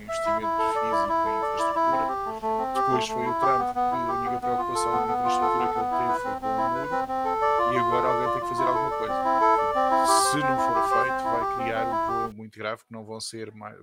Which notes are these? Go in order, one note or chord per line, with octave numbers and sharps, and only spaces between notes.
E5
E4
E4
A4
D5
E4
E4
A4
D5
E4
E4
C4
G4
A3
A3
C4
G4
A3
A3
E4
G4
B3
B3
E4
G4
B3
B3
F4
A4
B3
B3
F4
A4
B3
B3
E4
B4
C4
C4
E4
B4
C4
C4
A4
D5
F4
F4
A4
D5
F4
F4
E4
A4
D5
C4
E4
A4
D5
C4
E4
G4
C5
C4
E4
G4
C5
C4
E4
G4
C4
C4
E4
G4